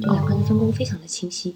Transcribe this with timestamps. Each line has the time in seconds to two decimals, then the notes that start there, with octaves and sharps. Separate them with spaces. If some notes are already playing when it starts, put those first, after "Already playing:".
0.04 D3
0.13 G2
0.23 A2